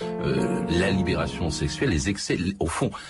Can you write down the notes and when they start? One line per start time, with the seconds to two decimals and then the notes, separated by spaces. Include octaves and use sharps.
0.01 F3 A3
0.19 F3
0.36 C#3 F#3 A#3
0.54 F3
0.73 F3
0.90 C#2
1.08 C#3
1.25 C#2
1.43 D#3
1.61 D#2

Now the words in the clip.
euh, la libération sexuelle, les excès, au fond,